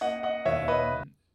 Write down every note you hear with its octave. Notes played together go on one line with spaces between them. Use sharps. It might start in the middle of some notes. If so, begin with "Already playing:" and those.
A#3 D#5 F#5
D#5 F#5
D#2 C#5 E5
B4 D#5